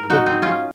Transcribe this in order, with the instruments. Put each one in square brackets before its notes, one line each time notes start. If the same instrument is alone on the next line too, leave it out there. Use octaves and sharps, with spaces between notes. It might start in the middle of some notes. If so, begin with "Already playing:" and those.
Already playing: [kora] G#2 A#4
D#4 F#4
C4 D#4
C#4 F4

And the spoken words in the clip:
Bumm.